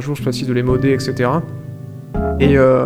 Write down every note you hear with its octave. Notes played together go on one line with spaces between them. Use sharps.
B2 G#3
G#2 C3 D#3 C#4 D5
D#2 D3 F3 G#3 C#4 G#4 E5 F5
F#3 A#3 C4